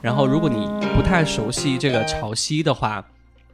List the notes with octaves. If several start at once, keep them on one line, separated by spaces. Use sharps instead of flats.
G#3
C#3 G3 A#4
C3 F3
D#3 D#5 G5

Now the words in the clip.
然后如果你不太熟悉这个潮汐的话。